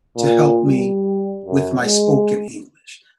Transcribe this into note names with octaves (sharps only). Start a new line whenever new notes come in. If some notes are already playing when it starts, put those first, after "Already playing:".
A#2
G3
F#2
G#3